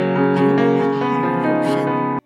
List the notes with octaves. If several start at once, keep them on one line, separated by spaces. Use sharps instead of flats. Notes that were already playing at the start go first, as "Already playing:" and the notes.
Already playing: C#3 F#3 A#3
C#3
C#3
A#3
C#3
B3
F3
D#4
C#3
B3